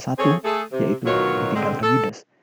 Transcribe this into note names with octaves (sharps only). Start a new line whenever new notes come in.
C4 G#4 A4 C5 C#5
A3 G#4 A4
C3
D2 B2 D#3 F#3 F4 C#5
D3 G#3 C4
A4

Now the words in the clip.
satu yaitu ditinggalkan Yudas,